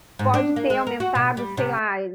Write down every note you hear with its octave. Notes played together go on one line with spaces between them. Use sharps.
G#2
D4
A#3
G#3
A#4
F#4
B2
G3
C3